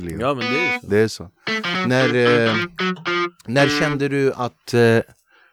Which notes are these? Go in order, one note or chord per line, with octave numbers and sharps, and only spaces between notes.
B3
A3
F3
F#3
D3
D3
D3
F3
F#3
F3
D3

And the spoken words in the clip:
Leo? Ja men det är ju så. Det är så När, eh, när kände du att eh,